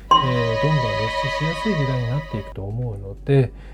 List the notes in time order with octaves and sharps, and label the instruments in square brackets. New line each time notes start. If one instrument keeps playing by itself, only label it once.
[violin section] C#5 D#5 B5 [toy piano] C6